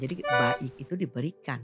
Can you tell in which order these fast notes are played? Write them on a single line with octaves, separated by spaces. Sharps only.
D5 F#5 B4